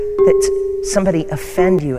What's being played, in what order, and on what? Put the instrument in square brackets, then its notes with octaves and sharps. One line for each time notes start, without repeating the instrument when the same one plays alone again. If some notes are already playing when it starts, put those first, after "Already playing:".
Already playing: [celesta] G#4
G4
F#4